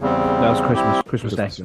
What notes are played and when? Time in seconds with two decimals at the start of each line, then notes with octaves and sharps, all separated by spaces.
0.01 E2 C#3 G3 C4
0.74 G3 C4 E4 G4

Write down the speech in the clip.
that was Christmas, Christmas, Christmas, Day.